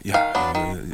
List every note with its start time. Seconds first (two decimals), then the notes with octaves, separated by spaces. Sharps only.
0.14 D#3 F5
0.35 F#3 B3 D4
0.55 D#3